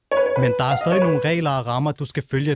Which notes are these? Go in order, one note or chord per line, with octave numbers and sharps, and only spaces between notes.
C#5
B4
C#5
B4
F5
D#5
C#5
B4